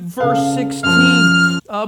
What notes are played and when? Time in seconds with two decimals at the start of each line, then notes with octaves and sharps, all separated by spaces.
0.20 C#3 A4 F5
0.83 F#2 F3 F6